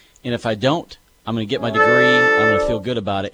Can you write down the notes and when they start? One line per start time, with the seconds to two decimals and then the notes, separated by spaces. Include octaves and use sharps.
1.54 C3 C#4 G#4
1.75 F3 G3 D4 A4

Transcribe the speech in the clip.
And if I don't, I'm going to get my degree. I'm going to feel good about it.